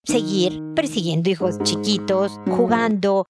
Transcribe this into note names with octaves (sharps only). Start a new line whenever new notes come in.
D#3
G#2
G#2
F#3
A#1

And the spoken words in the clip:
seguir persiguiendo hijos chiquitos, jugando,